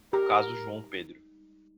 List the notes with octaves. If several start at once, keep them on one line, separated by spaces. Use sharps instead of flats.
G4 A#4 A#5